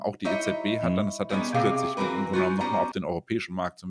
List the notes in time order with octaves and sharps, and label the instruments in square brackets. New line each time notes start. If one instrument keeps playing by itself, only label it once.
[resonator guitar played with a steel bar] D#4 E4 C#5 D#5 E5
G3 G#3 A#3 B3 C#4 D#4
C3 C4 G4 G#4 F5
E3 C4 F#4 A#4 B4
C#4 D#4 F4 F#4
G3 B3 C#4 C5 A#5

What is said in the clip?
Auch die EZB hat mhm. dann, das hat dann zusätzlich im Grunde genommen nochmal auf den europäischen Markt so ein